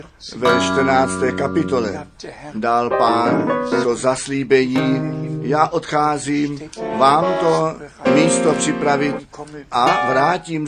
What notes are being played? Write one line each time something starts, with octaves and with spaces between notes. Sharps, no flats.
F#2 F#3 G3 C#4 E4 D6 F6
G4 C5 D5 D#5 G5
A2 A4 D5 G#5 A#5
D3 E3 G3 A#3 C#4 D#4
B3 B4 C#5
C3 A#3 B3 F#4 B4
C3 D#3
F3 F#3 A3
F#2 C#4 E4 C#5
F3 A#3 C4 G4 C5 C#5
D5 F5 F#5 G#5